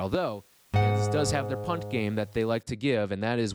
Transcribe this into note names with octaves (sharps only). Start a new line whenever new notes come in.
G#2 F#5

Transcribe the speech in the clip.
Although Kansas does have their punt game that they like to give, and that is